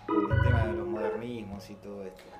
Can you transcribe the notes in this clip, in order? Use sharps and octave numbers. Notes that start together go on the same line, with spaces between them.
D#4 E4 G#4 A#4 B5 D#6
D2 G2 B2 C#5 B5 F#6
F4
A4 A#4 C5 A5